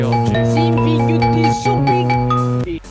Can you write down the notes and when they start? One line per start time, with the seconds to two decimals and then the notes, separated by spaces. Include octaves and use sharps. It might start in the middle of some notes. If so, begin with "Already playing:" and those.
Already playing: A#2
0.12 G#5
0.27 G#2
0.35 A#2 E5
0.57 G#5
0.78 B5
0.99 G#5
1.22 G#5
1.44 G#5
1.65 B2 G#5
1.78 C#3
1.87 B2 G#5
2.10 G#5
2.30 D#6